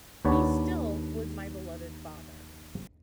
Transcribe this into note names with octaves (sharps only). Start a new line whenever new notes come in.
D#2 D4 B4 C#5 F#5 A5